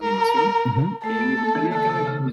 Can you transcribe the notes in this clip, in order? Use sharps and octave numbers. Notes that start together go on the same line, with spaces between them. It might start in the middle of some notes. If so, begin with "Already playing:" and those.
Already playing: A#4
A3 A4
B3
A#3
E3
D3 A4
C3
C#3